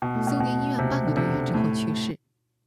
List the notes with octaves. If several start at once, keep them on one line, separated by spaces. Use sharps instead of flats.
B2
A2
B2
B2
C3
D3
C3
A2